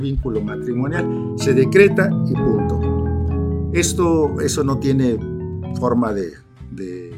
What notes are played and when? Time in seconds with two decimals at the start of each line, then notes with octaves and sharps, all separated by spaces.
0.23 D#3
0.47 A3 D#4 F#4
0.71 B2
0.94 G#3 B3 E4 G#4
1.17 G#2
1.40 D#3 A3 E4
1.64 A2
1.88 E3 A3
2.11 B2
2.35 G#3 C#4 G#4
2.59 E2
2.81 B2 G#3 C#4 G#4
3.06 E2
3.28 D#3 F#3 C#4 G#4
3.52 G#2
3.76 F#3 B3 E4 A4
3.99 F#2
4.22 E3 A3 C#4 F#4
4.46 B2
4.69 G#3 D#4 F#4 A4
4.93 F#2
5.17 E3 B3 F#4
5.40 F#2
5.63 C#3 F#3 B3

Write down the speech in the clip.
vínculo matrimonial se decreta y punto. Esto, eso no tiene forma de,